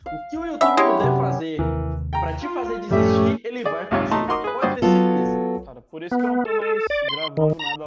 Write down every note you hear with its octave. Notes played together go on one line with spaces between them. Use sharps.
F5
B3 C#4 D4 E5
G#3 E4 G4 C#5
F#2 C3 G4 C#5
D#2 C3 E3 A#4
G5 A#5
F4
F#2 A2 F3 G3 A3 C#4 G4 E5
G#4 D5
B1 G#2 C3 F4 C#5
A3 D#4 A5 A#5 C6
D#4 F#4 A#4 C6 D6 D#6
G#4 B4
G2 D3 F#4 C5 D5 D#6
F#3 B3 F4 A4
B3
A4
A4
D5
C6
D#3
A#5